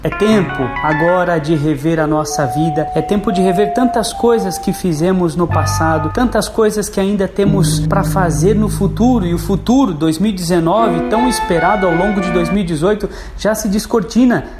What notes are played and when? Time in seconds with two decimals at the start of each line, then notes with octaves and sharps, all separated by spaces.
0.12 F4
0.32 C#3
0.49 F#5
0.62 C#4
0.76 B5
0.92 A5
1.08 F6
1.97 A4
2.30 F#5
3.28 F5
4.13 G5
5.49 G1 A5 D#6
7.46 G#1 D#3 E3 D4
10.76 B3 F4
11.14 A4 A5
11.56 F#5
11.88 F4 F#5
12.19 A#3 D5